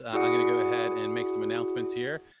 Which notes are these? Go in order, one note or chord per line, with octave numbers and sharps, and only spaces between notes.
E4 F#4 G#4 D5 F#5